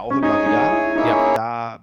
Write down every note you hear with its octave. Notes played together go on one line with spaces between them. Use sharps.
C#4
D#4 G#4 C#5 G#5
D#4
E4
A#3 C#4 D#4 E4 G#4 C#5